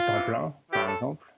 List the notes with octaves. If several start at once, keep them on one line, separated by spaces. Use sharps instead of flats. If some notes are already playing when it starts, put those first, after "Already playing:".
Already playing: F4
C3 E3
A2 E3 G4
A4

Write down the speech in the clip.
temps plein, par exemple,